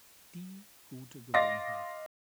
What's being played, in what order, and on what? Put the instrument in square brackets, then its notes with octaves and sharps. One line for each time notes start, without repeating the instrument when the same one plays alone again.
[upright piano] D#5 F5 C6 D6 A6 A#6